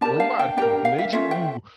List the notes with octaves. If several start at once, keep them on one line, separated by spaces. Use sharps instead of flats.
D4 G4 A#4 A5
F5
G5
D4 G4 A#4 G5
F5
E5
C#4 F4 A4 E5
G5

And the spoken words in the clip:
Não marco, mano. Nem divulgo.